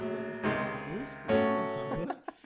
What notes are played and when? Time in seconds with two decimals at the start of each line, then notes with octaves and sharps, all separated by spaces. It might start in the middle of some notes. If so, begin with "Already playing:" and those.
Already playing: A#1 A2 F#3
0.43 C#2 C3 D#3 G#3
1.28 A2 F#3 A3 C#4 F#4